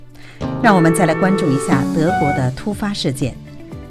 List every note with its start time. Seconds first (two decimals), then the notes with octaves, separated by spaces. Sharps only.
0.41 D1 D#2 C3
0.64 E3 F#4 G4 A4
1.72 F#3 C#4
2.07 A#1 F#2 F#5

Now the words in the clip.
让我们再来关注一下德国的突发事件：